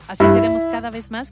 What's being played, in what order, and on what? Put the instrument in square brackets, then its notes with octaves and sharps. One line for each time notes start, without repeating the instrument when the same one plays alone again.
[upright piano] G2 E4